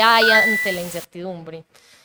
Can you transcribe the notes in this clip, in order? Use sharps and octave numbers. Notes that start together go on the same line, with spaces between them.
F#6
G6
B6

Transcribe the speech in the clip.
hay ante la incertidumbre.